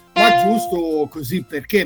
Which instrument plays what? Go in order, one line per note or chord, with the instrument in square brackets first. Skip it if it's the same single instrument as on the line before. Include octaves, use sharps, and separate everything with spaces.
[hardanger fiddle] F4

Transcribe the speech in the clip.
Ma giusto così perché?